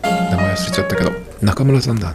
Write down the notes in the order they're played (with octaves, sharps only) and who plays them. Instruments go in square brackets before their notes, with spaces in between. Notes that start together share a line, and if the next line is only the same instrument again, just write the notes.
[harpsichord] F#2 F3 G#3 C#4 [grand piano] F5
[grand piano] D#5
C#5
A#4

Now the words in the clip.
名前忘れちゃったけど中村さんだ。